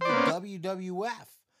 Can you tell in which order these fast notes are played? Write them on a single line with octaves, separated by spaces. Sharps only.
C5 D5 B3 A#3 C#4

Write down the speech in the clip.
the WWF